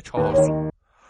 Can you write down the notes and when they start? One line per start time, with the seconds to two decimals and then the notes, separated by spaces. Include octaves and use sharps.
0.16 D#2 B4
0.32 C#5
0.38 D#3
0.48 D#5